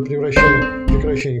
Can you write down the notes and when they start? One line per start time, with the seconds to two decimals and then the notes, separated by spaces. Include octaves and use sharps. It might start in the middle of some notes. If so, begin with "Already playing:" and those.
Already playing: C4
0.36 D4 C5
0.61 C4
0.88 C4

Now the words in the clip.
превращение, прекращение